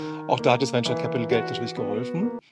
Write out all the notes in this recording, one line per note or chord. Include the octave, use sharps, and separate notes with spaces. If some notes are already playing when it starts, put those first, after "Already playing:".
Already playing: D#3
A#3
E3
F#4
B3
A#3